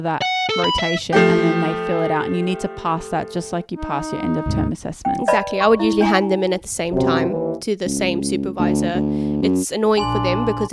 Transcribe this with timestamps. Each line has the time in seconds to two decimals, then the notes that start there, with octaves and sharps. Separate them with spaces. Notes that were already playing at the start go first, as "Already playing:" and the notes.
0.22 F#5
0.49 A4
0.64 B5
0.79 E5
1.13 F3 A3 G4
3.76 D#4
4.46 D2 G#2 C3
5.05 G5
5.28 B4 D5 D#5 A5 B5
5.60 C#6
5.79 E4
6.01 D4 G#5 A#5
6.92 F#2 C3
7.29 D#2 E3
7.86 C#2
8.59 D2
8.94 D2
9.42 F#2
9.97 A#1 D4 G#5 C6 F#7